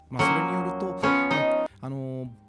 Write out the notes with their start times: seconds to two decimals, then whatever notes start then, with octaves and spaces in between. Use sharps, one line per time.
0.19 F3 F#3 A#3 C#4 F#4
1.02 F3 B3 C#4 C#5
1.31 D#4 D#5